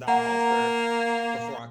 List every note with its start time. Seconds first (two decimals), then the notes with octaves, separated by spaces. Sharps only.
0.08 A#3 F#5 A#5